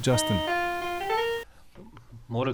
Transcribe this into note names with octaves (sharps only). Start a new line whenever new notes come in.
D#4
F4
F4
G4
A4
A#4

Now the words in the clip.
Justin. Môre